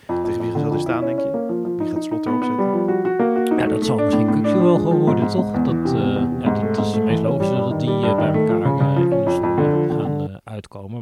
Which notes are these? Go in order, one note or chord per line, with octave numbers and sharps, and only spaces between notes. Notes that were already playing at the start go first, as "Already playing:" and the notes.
F2
F2
F2
D3
F2
E4
C#4
C#4
A#3
F3
F3
D#4
D#4
D#4
B3
B3
G3
F3
F#4
F#4
A#3
F#4
D#4
A3
A3
D4
A2
A2
D4
F3
G#3
F3
G#2
G#2
G#2
E2
E3
C3
E2
E2
C3
G#2
A3
G#2
A3
E3
C#4
G3
G2
D#3
G3
G2
D#3
A3
F3
C#3
C#3
F3
C#4
F2
F2
D3
F3
D3
D3